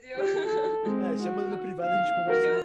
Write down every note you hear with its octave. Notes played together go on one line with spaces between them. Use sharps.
G4
A4
G#3 C4
F#4
F5
F#4 A#4